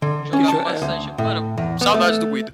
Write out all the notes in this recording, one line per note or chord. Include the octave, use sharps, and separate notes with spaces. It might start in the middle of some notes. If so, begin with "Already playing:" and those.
D3
C#4
A5
D2
A2
E2
B3
A3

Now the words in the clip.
que jogava jo- é. bastante. Mano, saudades do Guido.